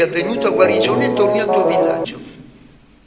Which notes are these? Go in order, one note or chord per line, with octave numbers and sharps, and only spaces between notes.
C#3
C#3
A2
G#2
A2
B2
G#3
F#3
E3
F#3
E3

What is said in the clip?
avvenuta guarigione torni al tuo villaggio.